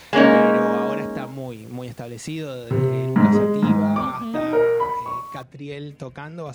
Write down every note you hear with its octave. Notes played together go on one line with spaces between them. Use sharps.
G#3 A#3 C#4 D#4
C3
G#2
G#3
G#2
D6
D#4
A#4
B5
C#6